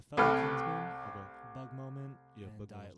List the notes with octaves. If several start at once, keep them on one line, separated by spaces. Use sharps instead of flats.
C2 A3 B4 G5 F6